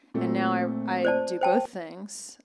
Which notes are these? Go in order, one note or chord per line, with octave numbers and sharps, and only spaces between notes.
A#2 A3 C4
C5 D5 A5
C5 G5 A5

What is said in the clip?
and now I I do both things.